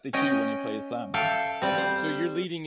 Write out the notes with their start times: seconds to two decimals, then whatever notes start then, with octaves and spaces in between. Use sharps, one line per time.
0.13 C#4 C#5 D#5 G5
1.14 A4 E5 F5 G5
1.62 G3 C4
1.78 C5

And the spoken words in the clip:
the key when you play a slam. So you're leading